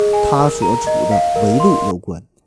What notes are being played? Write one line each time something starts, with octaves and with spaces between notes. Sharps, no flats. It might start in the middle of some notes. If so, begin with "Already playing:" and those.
Already playing: G#4 D#5
G#5
A#4
A#5
D#5
F5
A#4
C6